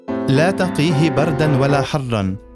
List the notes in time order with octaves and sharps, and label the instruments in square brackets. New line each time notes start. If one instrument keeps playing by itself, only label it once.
[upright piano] A2 A3 [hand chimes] C4 G4 C5 G5
[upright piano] G2 G3
G2 G3
[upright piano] F#2 F#3 [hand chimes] C4 G4 C5 G5
[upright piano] A#2
C2 C3
[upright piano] D3 [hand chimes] G4 C5 G5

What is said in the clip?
لا تقيه بردا ولا حرا